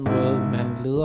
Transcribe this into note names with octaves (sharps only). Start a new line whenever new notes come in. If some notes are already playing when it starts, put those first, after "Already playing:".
F#1 G#2 E4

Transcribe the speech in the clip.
måde, man leder